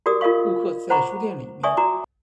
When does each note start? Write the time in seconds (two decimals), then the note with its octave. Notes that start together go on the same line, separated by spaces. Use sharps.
0.06 F#4 G4 A#4 D5 D6 D#6
0.21 F4 A#4 D#5 F5 C#6
0.90 C5 F#5 A#5 B5 C#6 D6
1.63 D5 E5 G#5 C#6 D#6
1.77 F#4 A#5 D6